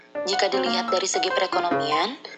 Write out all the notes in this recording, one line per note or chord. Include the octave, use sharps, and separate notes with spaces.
D4
F#5
C4
A#3
E6
F#5
C5
F4
C#3
C6